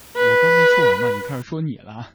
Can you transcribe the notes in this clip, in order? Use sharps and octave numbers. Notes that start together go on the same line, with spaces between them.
B4